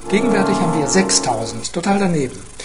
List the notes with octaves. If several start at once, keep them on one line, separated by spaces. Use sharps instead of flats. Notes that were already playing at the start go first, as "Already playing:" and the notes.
C3 D#3 A#3 C#4 F4 A4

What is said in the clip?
Gegenwärtig haben wir 6000, total daneben.